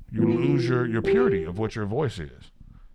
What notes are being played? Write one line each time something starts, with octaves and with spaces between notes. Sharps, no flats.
E3 B3 F4
G4